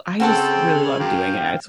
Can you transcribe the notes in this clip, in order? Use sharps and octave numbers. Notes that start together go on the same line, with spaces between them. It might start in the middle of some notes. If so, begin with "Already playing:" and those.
C#3 C4 F#4 A4 C5 G5 A5
F#2 F5 G5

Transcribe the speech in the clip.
I just really love doing it. It's